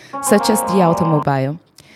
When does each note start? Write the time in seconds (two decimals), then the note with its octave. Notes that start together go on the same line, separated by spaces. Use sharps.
0.13 C#4
0.26 C4
0.40 A#3
0.62 G#3
0.87 G3
0.97 G#3